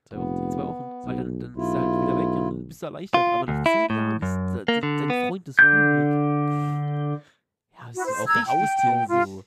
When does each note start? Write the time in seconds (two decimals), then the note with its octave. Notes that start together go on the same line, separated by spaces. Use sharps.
0.13 F1 B3
1.05 B1
1.56 B1 E4 F4
3.14 F4
3.48 D2
3.66 E4
3.90 A2
4.22 F#2
4.68 A#3
4.83 D3
5.10 B3
5.59 D3 G6
7.94 E4 F#4
8.06 C5
8.27 A#5 E6 G#6
8.45 G5
9.08 F4